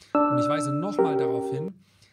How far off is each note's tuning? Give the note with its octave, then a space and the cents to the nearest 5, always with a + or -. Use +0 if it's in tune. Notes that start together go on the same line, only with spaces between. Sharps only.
D4 +0 E6 +0
C#4 -10 G4 -15 A#4 -5